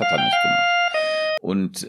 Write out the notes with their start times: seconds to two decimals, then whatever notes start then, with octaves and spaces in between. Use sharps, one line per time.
0.02 F5
0.18 G5
0.33 F5
0.94 D#5